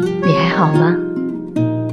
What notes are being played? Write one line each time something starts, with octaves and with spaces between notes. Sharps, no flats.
C#5
D#3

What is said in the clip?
你还好吗？